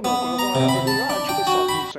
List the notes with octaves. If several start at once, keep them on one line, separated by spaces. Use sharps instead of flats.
B3
A#5
C3
B5
A5
D4
G5
F#4
B5